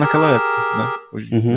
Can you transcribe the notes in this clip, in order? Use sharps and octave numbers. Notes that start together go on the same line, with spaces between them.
G4 G#4 A#4 E6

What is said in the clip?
naquela época, né? Hoje, uhum.